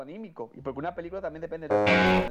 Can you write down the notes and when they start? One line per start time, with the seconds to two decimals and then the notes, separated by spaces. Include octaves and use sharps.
1.70 G#2
1.87 F#2
2.04 F#3